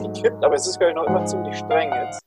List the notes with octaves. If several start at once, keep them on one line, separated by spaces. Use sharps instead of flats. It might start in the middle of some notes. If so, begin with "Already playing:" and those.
Already playing: G#2 F#3 A3
F#5
G#2 F3 G#3 F#5
F5
F#5